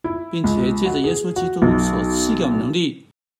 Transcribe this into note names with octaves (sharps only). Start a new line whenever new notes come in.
E4
C#2
F#4
G#4
F#4
B1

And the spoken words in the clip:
并且借着耶稣基督所赐给我们能力，